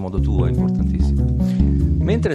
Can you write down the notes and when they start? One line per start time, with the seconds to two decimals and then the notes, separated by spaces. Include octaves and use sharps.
0.18 C#2
0.38 B2
0.58 F#3
0.79 C#2
0.99 C#2
1.19 B2
1.40 F#3
1.59 C#2
1.80 E2
2.01 D#3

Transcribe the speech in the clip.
modo tuo è importantissimo. Mentre